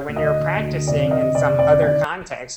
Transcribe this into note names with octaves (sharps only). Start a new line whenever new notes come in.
D2
D#5
D3
D3
D2
D3
F1 D5
F2
D#5
D3
F1 D5
F1
D5
D3
D#3 D5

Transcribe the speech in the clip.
when you're practicing in some other context,